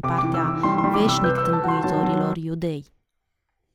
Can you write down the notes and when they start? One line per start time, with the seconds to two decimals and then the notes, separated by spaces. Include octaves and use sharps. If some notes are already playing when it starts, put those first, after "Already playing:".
0.03 C3 D6
0.18 E3 D6
0.34 E6
0.44 E3 D6
0.63 G3 C6
0.78 C6
0.84 G3
0.94 D6
1.04 C3 E6
1.24 B4 G6
1.38 E6
1.43 B4
1.53 A5
1.63 F#4 C6
1.83 F#3 A5
2.03 F#3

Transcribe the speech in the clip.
partea veșnic tânguitorilor iudei.